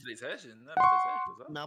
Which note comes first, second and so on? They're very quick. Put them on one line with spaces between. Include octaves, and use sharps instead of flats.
F#5 C6 C#6